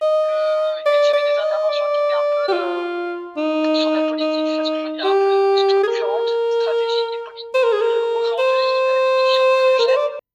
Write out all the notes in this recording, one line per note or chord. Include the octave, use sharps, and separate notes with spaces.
D#5
D5
D5
D#5
D5
G4
F4
D#4
D#4
G4
G#4
A#4
C5
A#4
G#4
A#4
C5
A#4
C5
D5